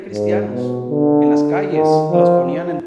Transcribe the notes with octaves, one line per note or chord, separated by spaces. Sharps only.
G#2
B2
D3
D#3
F3